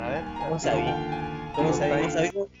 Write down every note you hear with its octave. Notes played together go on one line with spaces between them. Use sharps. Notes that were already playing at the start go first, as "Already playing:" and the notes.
Already playing: D#2 D#3 G3
G#5
A#5
G#5
D#2 D3 F3 F5
G5
G#5
A#5
D#2 D3 F3 G#5
G5
F5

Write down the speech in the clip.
A ver. ¿Cómo sabí? Como ¿Cómo No sabéis? No sabéis